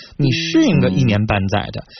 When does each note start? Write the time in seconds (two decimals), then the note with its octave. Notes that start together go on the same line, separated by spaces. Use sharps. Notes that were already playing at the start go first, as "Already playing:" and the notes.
0.23 E3
0.73 F#2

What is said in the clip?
你适应个一年半载的，